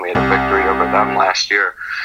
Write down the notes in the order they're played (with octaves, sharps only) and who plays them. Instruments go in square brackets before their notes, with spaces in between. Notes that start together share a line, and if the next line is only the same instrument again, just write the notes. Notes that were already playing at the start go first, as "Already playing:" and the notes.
[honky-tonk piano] C2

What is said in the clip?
We had a victory over them last year.